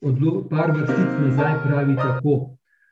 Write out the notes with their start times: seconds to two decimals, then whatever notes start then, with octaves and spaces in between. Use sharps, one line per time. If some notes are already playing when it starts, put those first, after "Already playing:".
0.56 A#4
0.88 C3 A#3 C4 D#4
1.38 A#4 C#5 D#5 A5
1.97 C5 D5 D#5 A#5 D#6 F6